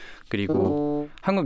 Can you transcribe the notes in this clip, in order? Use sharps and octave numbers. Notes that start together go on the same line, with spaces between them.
D#3
B2
F#3
A2
D3